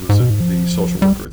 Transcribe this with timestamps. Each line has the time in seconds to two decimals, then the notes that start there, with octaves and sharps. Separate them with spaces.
0.09 G#2
0.20 B2
0.30 G#2
0.40 F3
1.02 G3